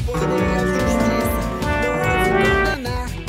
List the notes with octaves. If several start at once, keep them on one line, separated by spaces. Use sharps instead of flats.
D#3
F#3 D4
F#3
C4
A#3
A3
A#3
D4
D#3 F#4
F#3
G3
A3 G4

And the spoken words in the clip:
porém a justiça não ouse condenar